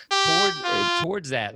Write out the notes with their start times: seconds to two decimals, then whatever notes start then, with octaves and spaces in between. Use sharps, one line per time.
0.11 G4
0.64 F4